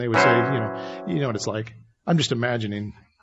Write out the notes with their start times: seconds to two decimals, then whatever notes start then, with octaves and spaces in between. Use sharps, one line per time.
0.14 E3 F#3 C#4 B4 C5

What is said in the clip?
they would say, you know, you know what it's like. I'm just imagining